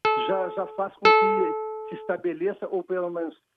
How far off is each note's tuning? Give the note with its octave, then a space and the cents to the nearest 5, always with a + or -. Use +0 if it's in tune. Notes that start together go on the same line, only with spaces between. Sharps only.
A4 -25
A4 -20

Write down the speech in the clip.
já, já faz com que se estabeleça, ou pelo menos